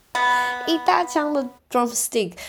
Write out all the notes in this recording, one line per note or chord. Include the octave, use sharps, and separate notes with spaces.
B3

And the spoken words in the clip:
一大箱的 drumstick，